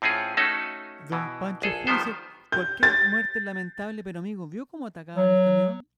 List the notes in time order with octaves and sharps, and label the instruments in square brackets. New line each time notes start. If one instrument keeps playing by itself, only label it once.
[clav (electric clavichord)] A2 C4 C#4 F4 G#4
A3 C#4 D#4 F#4 A4
B2 E3
A#1 G#4 A4
D#3 F3 G3 B3 C5
[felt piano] G6
A6
[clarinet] F#3